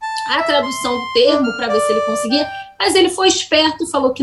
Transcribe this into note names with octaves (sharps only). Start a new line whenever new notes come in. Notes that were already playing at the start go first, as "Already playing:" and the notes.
A5
E5
C6
D4
F6
D5
G5